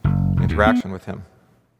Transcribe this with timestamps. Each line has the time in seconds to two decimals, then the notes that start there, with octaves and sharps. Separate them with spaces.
0.04 F#1
0.37 F1
0.50 D#2
0.67 B3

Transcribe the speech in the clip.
interaction with him.